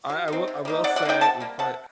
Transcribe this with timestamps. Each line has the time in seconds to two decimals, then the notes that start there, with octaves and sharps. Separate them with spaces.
0.10 F#3
0.28 C4 D#4
0.48 C3
0.65 G3 A#3 D#4
0.84 C3 D5 F#5
0.96 D5 F#5
1.02 G3
1.05 A#3 D#4 D#5 G5
1.21 C3 F#5 A5
1.40 G3 A#3
1.59 C3 F#5 A5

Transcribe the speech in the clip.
I, I will. I will say. Ooh, probably.